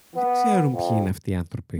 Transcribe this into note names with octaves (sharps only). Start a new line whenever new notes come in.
B3
F2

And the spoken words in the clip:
Δεν ξέρουν ποιοι είναι αυτοί οι άνθρωποι.